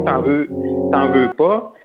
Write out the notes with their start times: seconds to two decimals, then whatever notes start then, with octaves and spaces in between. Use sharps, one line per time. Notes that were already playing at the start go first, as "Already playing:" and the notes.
Already playing: F2 D#3 F#3
0.46 F#2 C#3 F#3 C4
0.95 F#4